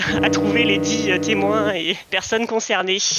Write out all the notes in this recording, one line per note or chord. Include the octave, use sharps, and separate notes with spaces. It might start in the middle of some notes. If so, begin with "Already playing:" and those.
G2 D#3